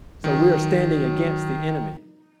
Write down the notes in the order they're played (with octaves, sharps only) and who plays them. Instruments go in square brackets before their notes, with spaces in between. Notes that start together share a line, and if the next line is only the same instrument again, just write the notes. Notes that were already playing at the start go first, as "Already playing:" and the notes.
[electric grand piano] D#3 [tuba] F#3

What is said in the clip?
So we are standing against the enemy.